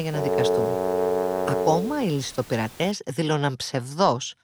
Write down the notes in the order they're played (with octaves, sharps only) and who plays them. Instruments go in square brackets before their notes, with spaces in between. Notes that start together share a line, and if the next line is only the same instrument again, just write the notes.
[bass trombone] F#2 [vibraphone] A4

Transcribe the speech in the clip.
για να δικαστούν. Ακόμα οι ληστοπειρατές δήλωναν ψευδό